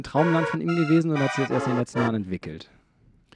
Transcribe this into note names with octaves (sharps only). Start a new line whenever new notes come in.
A#4 B4 C#5
F5 E6 F6
D#5 F#5 G5 B5 D6 D#6
C#4 F4 G#4 A4
G2 G3 C4 E4 A#4 D5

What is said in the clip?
Traumland von Ihnen gewesen oder hat sich das erst in den letzten Jahren entwickelt?